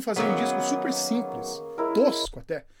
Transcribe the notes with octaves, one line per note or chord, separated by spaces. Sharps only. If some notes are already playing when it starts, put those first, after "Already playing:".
D#3 F#3 A#3 B3 C#4 G#4
G#3 E4 A#4